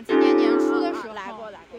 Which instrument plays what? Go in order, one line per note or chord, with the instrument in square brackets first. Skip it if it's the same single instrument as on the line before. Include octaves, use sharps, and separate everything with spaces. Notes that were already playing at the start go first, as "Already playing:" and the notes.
[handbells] C#4 D#4 F4 G4 A4